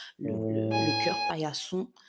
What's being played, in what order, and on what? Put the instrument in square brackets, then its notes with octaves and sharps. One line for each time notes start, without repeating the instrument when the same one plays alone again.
[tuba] A2
[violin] G#5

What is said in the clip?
Le, mmh. le, le, cœur paillasson,